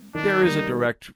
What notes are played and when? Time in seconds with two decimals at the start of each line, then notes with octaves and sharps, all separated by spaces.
0.15 D#3 D4
0.43 G3 A#3 D#4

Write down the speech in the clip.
there is a direct